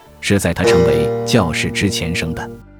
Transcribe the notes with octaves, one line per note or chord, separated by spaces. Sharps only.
A#2 G3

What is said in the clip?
是在他成为教士之前生的。